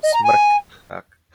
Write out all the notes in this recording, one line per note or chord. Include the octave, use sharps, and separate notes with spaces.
D#5
A#5
G#5